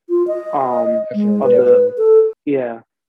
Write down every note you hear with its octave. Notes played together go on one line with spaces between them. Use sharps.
F4
D#5
G#3
B4
A4